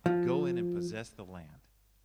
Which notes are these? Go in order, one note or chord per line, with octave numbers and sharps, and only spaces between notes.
F3